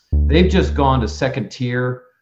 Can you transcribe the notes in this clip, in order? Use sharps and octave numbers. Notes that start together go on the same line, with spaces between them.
D2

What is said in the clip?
they've just gone to second tier